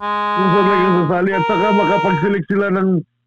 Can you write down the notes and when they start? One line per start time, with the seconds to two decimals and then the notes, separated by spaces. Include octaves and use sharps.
0.02 G#3
1.33 A#4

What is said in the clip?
kung saan lang sasali at saka makapag-select sila ng